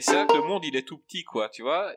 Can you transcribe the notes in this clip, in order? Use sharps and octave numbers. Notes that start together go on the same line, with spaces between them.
D4 G4 A4
A#4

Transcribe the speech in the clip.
c'est là que le monde, il est tout petit, quoi, tu vois.